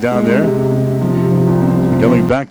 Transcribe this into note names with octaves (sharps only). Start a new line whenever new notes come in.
G#3
G#3
C3
C3
C3
C3
F3
C3
F3
C2
C4
C3
F3
C4